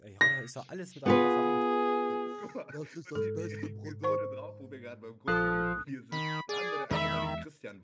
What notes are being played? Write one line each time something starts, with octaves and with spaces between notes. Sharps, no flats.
A#6
B3 F4 G#4 B4
G#2 A4
C5 C#6
A#1 F3 A4 D#6 F#6
D#3 B5
G#4 D5
E2 D#3 G#3 E5 B5